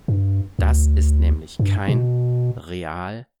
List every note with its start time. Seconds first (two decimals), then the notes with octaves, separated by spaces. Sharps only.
0.08 G2
0.59 D2
1.59 G2
1.88 B2